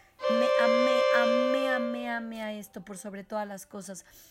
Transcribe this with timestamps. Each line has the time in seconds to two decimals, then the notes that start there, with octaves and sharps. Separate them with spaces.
0.20 C5 D5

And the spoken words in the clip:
Me amé, amé, amé, amé a esto por sobre todas las cosas.